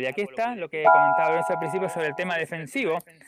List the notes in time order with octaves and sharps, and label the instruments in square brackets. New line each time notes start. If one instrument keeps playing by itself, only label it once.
[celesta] E5 F#5 G#5 B5 F6